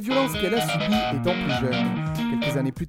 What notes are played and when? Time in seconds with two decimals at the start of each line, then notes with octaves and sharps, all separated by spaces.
0.11 D#3 G#4 B4
0.34 G#3
0.57 D#3 D#5 F#5
0.69 D5 F5
0.80 G#3 B4 D#5
0.92 D#5 F#5
1.04 A#2
1.27 F#3 A#3
1.49 A#2 D#5 F#5
1.72 F#3 D5 F5
1.76 A#3
1.96 D#3
2.19 A#3
2.42 D#3 A#4 D5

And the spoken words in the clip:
violences qu'elle a subies étant plus jeune. Quelques années plus